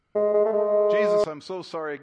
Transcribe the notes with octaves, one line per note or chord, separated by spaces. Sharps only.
G#3
G#3
A3
G#3